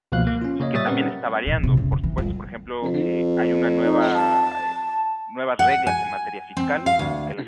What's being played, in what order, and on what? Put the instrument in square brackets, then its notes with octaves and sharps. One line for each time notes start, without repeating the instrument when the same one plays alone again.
[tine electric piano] C#2 B2 F3 A#3 F5 F#6
A#3
C#4 F4
C#3 A#3 C#5 D#5
A#2 G3 C#5 E5 D#6 A6
G3 C4 C#4 A#4 B4 F#5
[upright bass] A#2 E3
C3
E2 C#3
D3
E3
F2 G3
[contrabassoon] F2
[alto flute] D#4
A5
[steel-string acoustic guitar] F#5
G#5
C4
F5
D2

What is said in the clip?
y, y que también está variando. Por supuesto, por ejemplo, eh, hay una nueva, eh, nuevas reglas en materia fiscal que las